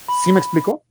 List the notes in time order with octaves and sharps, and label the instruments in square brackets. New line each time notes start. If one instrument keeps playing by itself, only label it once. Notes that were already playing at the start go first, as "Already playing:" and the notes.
[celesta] B5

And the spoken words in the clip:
¿Sí me explicó?